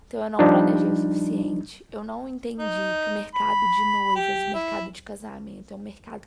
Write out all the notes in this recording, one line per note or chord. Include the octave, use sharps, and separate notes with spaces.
F3 G3 D4 D#4
D#4
B5
G4
E4